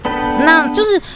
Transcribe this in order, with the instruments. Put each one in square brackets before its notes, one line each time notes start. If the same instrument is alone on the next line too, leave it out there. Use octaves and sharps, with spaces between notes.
[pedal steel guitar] B3 D4 A4 B4 G5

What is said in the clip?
那就是